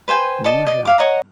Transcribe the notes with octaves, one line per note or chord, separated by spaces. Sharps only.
B4 C5 G5 G#5
A4 D5 D#5 A5
D5 D#5
E5 F5 D6
C#5 D#5 F#5 A#5